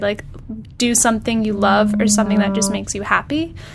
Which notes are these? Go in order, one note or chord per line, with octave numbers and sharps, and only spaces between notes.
G#3
G3